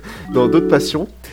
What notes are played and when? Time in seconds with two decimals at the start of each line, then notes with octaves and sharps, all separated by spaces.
0.25 F#3
0.28 D4
0.32 E4
0.36 F#4
0.39 A4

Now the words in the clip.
dans d'autres passions,